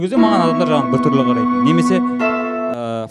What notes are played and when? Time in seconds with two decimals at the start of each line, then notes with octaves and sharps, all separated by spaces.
0.16 A#3 B3 D#4 E4 C#6
2.19 F4 A4 E5